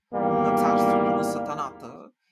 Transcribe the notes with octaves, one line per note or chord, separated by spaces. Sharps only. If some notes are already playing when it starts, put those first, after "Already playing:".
G#1 E2 G3 A#3